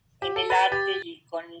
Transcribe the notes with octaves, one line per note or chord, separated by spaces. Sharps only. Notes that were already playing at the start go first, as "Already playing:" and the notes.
G4
A4
B4 A6
G4 A6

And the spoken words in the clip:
el arte y con